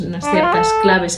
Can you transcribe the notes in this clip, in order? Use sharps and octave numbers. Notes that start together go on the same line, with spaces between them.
D4
D#4
F4
A4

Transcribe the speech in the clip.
unas ciertas claves